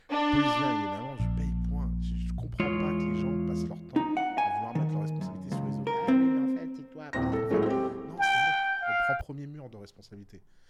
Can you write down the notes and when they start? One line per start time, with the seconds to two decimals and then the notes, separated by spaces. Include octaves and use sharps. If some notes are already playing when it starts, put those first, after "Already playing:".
0.10 D4
1.20 A#1
2.60 E2 G#3 F4 C#5
3.96 D#4
4.17 F#5
4.38 G#5
4.75 D#3
5.21 F#2
5.52 C#2
5.87 A#4
6.08 C4
7.13 D#1 C2 C4 A#6
7.33 A4
7.51 A2 F#3 G#3 A3 C#4
7.66 C4 G4
8.19 G5
8.82 F5